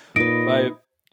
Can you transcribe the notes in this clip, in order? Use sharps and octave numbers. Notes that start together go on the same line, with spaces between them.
A#2 D#4 B4 D#5 D7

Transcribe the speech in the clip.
Weil